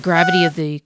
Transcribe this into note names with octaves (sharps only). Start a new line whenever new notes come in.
F#5